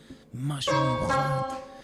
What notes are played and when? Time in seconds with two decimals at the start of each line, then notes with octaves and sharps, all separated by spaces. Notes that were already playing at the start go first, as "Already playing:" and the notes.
0.67 D#4 C5 C#5
1.09 C4